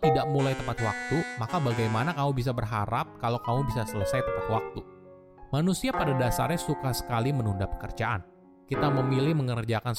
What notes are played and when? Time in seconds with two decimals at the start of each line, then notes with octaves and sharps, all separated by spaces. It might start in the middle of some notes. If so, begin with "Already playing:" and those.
0.03 A#4 E5 G5
0.39 C3
0.78 B3
1.48 C#3
1.70 B2
3.44 B5
3.57 A3
3.71 A5
3.88 B4
4.01 C#5
4.13 D6
4.27 A#4
4.41 A5
4.56 G4
5.93 F3 C4
8.73 B2 G3 D4 E4 G#4 B4